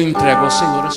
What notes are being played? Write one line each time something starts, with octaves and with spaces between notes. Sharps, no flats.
G3 D4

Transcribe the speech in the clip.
entrego ao Senhor as